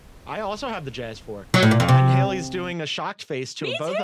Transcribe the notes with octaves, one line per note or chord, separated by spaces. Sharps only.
F#3
A2
A#2
F2
C3